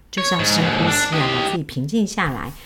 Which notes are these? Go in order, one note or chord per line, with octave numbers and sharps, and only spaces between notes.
C#5
G#2
D#2 G#2
D4
G4 D#5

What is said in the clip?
就是要深呼吸啊，把自己平静下来。